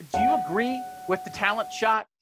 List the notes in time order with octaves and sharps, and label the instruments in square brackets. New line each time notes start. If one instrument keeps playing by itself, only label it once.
[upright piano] F#5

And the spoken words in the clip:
Do you agree with the talent shot?